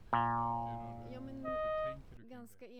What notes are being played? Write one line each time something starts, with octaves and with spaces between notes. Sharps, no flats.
A#2
D#5